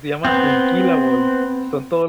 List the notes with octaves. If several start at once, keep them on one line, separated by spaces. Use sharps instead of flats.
B3 C4